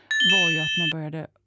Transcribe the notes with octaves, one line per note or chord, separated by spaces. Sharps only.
A6
G7
E7